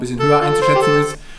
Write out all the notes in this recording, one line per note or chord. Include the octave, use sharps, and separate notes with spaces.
A4
F4 A4
C5
G4
A4